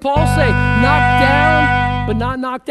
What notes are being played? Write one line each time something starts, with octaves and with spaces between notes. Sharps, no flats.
G1 B3 F#5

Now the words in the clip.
Paul say? Knocked down, but not knocked